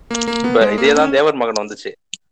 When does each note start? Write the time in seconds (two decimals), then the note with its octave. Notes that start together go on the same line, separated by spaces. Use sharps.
0.11 A#3
0.27 A#3
0.44 B3
0.61 G#3
0.78 A#3
0.95 C#4